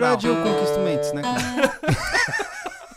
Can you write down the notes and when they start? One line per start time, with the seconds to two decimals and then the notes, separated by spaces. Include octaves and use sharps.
0.24 E3
0.45 D3
1.23 B3